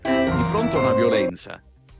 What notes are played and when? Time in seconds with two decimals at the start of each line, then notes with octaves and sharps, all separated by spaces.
0.05 C4 E4 G4
0.27 F#1 E2 A#4 C6
0.58 E4
0.75 G#2 C3 C5
1.12 C4 D#4 C#5